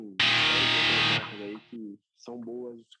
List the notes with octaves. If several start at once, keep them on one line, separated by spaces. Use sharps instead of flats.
A#2 D#3